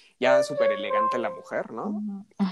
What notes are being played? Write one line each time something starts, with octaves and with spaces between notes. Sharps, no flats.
D5
C#5
C5